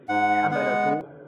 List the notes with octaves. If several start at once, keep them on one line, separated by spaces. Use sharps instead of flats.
G#2 F#5
G#3 B3 F#5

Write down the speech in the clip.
حملة